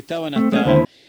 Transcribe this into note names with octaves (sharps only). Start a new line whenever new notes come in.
A3 C4
G#3 A3 B3 C#4
D#2 D3 E4 C5